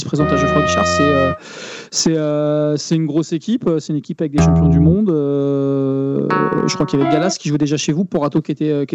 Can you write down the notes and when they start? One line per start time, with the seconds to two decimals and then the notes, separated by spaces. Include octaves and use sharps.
0.20 D#2 F#3 D#5
0.66 F2
4.38 E2
6.30 F#3
7.01 E4 F5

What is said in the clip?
se présente à Geoffroy Guichard, c'est c'est c'est une grosse équipe. C'est une équipe avec des champions du monde. Je crois qu'il y avait Galas qui jouait déjà chez vous, Porato qui était qui